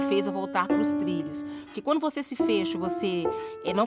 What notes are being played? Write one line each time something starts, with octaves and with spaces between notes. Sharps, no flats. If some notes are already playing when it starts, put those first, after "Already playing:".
Already playing: C#4
D4
E4
F4
A4
A4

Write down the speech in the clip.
fez eu voltar para os trilhos. Porque quando você se fecha, você eh, não